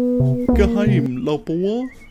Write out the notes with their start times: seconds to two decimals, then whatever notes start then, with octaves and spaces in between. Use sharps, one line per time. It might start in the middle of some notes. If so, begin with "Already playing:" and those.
Already playing: B3
0.20 C3
0.48 B3
0.53 C2 A#3
0.87 C3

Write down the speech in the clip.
Geheimlabor.